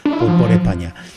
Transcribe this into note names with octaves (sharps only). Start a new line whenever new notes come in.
D4
E4
F4
F3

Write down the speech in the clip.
por, por España.